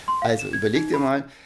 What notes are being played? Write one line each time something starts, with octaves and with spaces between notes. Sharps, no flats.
C6
F5
E7
G#6
D#4
B5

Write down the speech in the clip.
Also überleg dir mal,